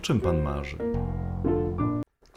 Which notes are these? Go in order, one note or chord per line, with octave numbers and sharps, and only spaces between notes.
F#4 C5
A#3
F1
D3 F4 A4
A#1 D4 D6